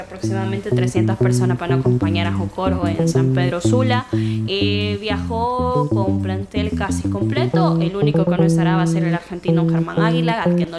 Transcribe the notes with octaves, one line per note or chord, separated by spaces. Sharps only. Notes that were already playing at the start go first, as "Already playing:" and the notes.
A2
B2
A2
B2
C3
B2
G2
F2
G2
E3
C3
A2
A2
G2
F2
E2
D3
A2
G2
F2
E2
F2
G2
A2
B2
E3
D3
E3
F3
E3
E3
E3
F3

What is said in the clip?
aproximadamente 300 personas van a acompañar a Jocoro en San Pedro Sula. Eh, viajó con un plantel casi completo. El único que no estará va a ser el argentino Germán Águila, al que no